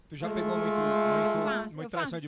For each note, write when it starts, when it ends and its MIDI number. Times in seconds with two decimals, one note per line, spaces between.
0.23 1.67 56
0.23 1.67 57
0.23 1.67 65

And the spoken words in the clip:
Tu já pegou muito, muito, Eu faço, muita eu tração faço.